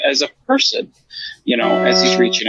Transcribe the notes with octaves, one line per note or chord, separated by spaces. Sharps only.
F#3 F#4 E5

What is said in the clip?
as a person you know, as he's reaching